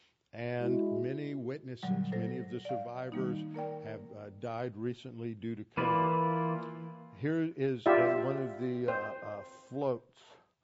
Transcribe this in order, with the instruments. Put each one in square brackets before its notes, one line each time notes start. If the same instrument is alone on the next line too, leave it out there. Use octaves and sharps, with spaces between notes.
[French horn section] G#3 E4 [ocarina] F#4
[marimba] A#2 D3 F#3 G3
F#3 A4 C5 A#6
D5 F5
D#3 G3 A#3 D#4
A#3 A#4 D5 G5
[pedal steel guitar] E3 A#3 F4 B4 D5
[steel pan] F4 G4 D5 E5
C5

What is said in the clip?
and many witnesses, many of the survivors, have uh, died recently due to COVID. Here is a, one of the uh, uh floats